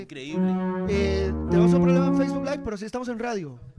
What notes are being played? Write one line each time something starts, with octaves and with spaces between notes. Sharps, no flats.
F#3
D#2
F3
C#4